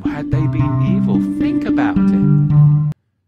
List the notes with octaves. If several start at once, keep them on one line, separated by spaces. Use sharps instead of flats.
D4
C3
C3
G3
D4
D4
D4
G3
D3
D3